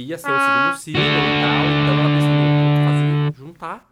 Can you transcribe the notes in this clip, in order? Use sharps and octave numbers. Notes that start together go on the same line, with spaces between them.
C#4
D3 F#4